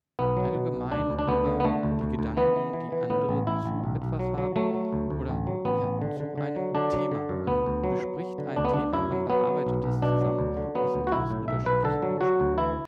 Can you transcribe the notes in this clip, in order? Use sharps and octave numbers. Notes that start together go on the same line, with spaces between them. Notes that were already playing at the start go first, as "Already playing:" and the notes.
B1 B3
F#3
B2
B1
D2 D4
D2
D4
D2 B3
D3
B3
D3 A3
D2
D2
D2
E3 B3
E3
E3
E3
A2 B3
A1
A1 E4
A1
B1
B1
F#3
F#3
F#3 A3
F#3
D2
D2
A1
F#3
A1 B3
A1
D3
D3
D3
F#3
D3 D4
F#3
D3
F#2
D2 B3
D2
F#3
F#3
F#3
D3
D2 D4
B3
D2 D4
F#2 E4
F#3
F#3 B3
F#3
B1
B1
B2 D4
F#3
D2
D3
F#3 B3
D2
F#4
B1 E4
A2
B1 E5
B1 B4
D3 A4
F#3
F#3 F#4
D2
E3 E4